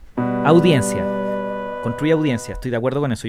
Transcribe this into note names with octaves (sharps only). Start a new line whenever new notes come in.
B2 G3 B4 D5